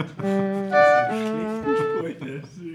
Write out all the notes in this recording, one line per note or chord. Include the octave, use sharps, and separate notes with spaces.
G3
D5 F#5
A3
A4